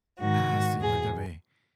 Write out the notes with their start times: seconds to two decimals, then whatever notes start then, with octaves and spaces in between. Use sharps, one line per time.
0.19 G#2 D#3 F#4
0.49 G#2 D#3
0.80 E2 B2 G#4